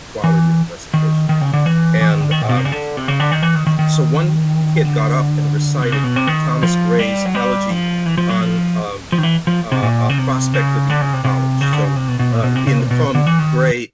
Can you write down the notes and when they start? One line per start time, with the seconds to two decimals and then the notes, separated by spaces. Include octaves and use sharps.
0.24 E3
0.94 D#3
1.29 D#3
1.41 C#3
1.53 D3
1.66 E3
2.01 E3
2.11 D#3
2.21 D3
2.31 D#3
2.42 A#2
2.49 B2
2.57 C3
2.65 C#3
2.72 D3
2.97 C3
3.08 C#3
3.20 D3
3.32 D#3
3.43 E3
3.55 D#3
3.67 D#3
3.79 D#3
4.85 D3
5.82 C3
5.92 C#3
6.04 B2
6.16 C3
6.27 D#3
6.63 F3
6.99 G3
7.25 F#3
7.35 G3
7.70 F3
8.06 E3
8.18 F3
8.29 F#3
8.41 F3
9.12 F3
9.18 D#3
9.23 E3
9.47 F3
9.72 C3
9.83 A#2
10.09 C#3
10.18 C3
10.54 C#3
10.90 D3
11.01 C#3
11.13 C3
11.24 C3
11.61 C#3
11.73 D3
11.84 C#3
11.96 C3
12.08 B2
12.19 B2
12.32 A#2
12.43 B2
12.56 C3
12.67 C#3
12.79 C3
12.86 A#2
12.91 B2
13.15 D3
13.27 E3
13.39 D#3